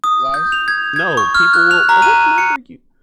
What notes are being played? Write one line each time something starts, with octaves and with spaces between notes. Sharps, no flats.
D#6
G6
F7
G#6
G#6
C#6
F6
F#6
F7
A#5
D#7
C#7